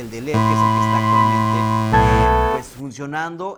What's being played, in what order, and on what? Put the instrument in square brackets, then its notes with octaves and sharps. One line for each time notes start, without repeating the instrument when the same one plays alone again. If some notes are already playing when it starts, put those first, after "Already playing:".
[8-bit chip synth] A2 [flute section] B5 C6
[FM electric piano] B1 A5 G#6 [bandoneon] A3 B3 A4